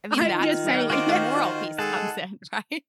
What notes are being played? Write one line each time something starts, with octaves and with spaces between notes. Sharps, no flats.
D#3 F4
F4 F#4 C5 G5 D6
G#3 G#4 A4 F#5 A5